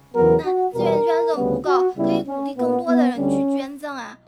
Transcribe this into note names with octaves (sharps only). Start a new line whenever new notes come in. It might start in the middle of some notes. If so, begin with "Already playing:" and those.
E2 C#3 F#3 B3 A#4
F#4
E2 B2 G3 B3 A#4
D2 C#3 G3 B3
F#4
C#2 C#3 G3 B3 E4
C#4
A#2 A#3 B3
B3
D2 D3 G3 C#4